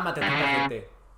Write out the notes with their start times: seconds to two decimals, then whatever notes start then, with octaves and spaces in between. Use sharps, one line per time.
0.22 G2
0.29 C#3
0.36 D3
0.43 C#3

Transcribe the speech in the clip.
maté a tanta gente,